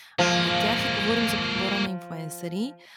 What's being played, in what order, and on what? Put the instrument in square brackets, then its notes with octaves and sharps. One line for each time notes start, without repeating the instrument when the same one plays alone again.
[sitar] F3 [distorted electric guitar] G#3 A#3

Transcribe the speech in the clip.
а, на тях и говорим за подбора на инфуенсъри,